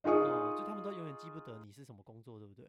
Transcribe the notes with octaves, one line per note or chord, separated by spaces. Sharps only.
D#4 F4 G#4 C#6 D#6